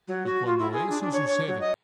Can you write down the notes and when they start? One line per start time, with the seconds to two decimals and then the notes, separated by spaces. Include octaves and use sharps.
0.08 F#3
0.26 F#4
0.47 F4
0.59 E4
0.73 G#4
0.89 D4
1.01 D4
1.13 C#5
1.28 C#5
1.47 F#3
1.60 D#5